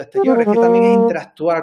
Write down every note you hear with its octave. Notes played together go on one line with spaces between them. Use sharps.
G4
C4
A#3
G#3
A#3